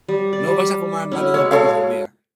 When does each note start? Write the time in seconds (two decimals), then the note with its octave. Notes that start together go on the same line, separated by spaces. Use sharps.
0.08 G3
0.33 D5
0.47 G3
1.11 C#4 E4 F#4
1.34 G#3 C#5
1.51 A4 C#5 F5